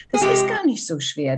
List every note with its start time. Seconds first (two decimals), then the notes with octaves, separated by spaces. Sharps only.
0.14 G#4
0.21 C3 F3 G#3 G4